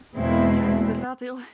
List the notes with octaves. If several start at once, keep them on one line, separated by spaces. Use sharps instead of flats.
E2 B2 G#3 C4 E4